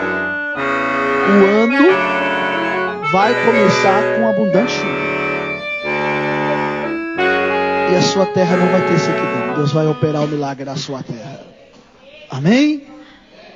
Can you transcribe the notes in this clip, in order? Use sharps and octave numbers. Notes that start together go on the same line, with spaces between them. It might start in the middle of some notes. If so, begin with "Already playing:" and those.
Already playing: F#2 E3 G#3 D4
E2 C#3 E3 B3
B3
C#4
C#4
C#4
F#2 C#3 F#3 A3 D4
D4
E4
F#4
G#4
A4
B2 G#3 B4
D5
C#5
D5
C#5
E2 D3 F#3 A3 D5
D2 D3 G#3
D5
E4
F#2 C#3 G#3 F#4
F#4
G#4
B2 F#3 A3
A3
B3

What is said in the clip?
O ano vai começar com abundante chuva e a sua terra não vai ter sequidão. Deus vai operar o milagre na sua terra. Amém?